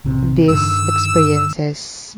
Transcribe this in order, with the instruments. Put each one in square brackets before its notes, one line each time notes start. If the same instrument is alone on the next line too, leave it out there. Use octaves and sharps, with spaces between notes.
[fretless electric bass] B1 A2 C3
[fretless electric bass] G2 D3 D#3 [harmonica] E6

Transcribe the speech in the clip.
these experiences